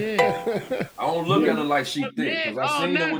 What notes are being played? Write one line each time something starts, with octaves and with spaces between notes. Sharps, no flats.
B4 F5 G5